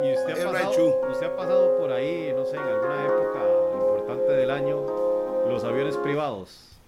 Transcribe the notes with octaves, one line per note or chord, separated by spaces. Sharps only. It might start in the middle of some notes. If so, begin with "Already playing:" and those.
Already playing: F#3 C4 F#5
G#5
C3 D#5 F#5
F#3 C4 C5 D#5
C3 A#4 C#5
F#3 C4 G#4 C5
C3
F#3 C4
F3 F#4 A#4
F4 G#4
G#3 C4
D#4 F#4
F3
G#3 C4
F3
G#3 C4
F3 D#4
G#3 C4
C#3 C#4
F4